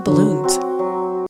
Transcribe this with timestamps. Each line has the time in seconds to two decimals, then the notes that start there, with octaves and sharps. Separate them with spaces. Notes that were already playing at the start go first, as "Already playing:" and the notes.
Already playing: C4 F#4
0.09 F#3
0.44 C4 F#4
0.79 F#3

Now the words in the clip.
balloons?